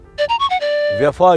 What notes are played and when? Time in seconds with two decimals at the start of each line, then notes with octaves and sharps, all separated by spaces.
0.18 D5
0.29 A#5
0.39 C#6
0.50 F#5
0.60 D5